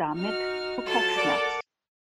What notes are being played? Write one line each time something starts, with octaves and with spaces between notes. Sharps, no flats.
D#4 F#4 F6
F#3 F4 A4 A5
A#4 D5 F#5 D6